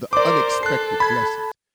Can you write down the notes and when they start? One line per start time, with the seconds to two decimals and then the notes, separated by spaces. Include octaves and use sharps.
0.13 A#4 C5 D5 D6
0.63 A4 F#6 C7
1.00 B5 G#6